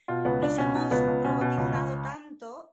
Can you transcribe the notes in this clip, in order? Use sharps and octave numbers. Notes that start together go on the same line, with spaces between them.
B2 F4
C#2 B3
C#2 D4
B2 C#4
B2
C#2 B3
C#2
B2 C#4
B2
C#2
C#2